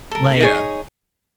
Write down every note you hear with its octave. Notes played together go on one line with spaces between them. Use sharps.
A4 A#4
D#4 G#4 C#5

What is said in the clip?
Like, yeah.